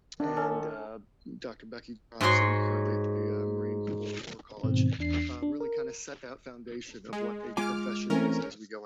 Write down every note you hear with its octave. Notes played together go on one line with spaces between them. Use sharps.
D#3 D4
C#4 A4
G#2 F#4 G#4 C#5 C6
G#2 B2 D#3 C4
E2 D4 C7
D4
A#4
G#3
G#3 F4 G#5 D6 F6
E3 A3 C4 C#4 A#4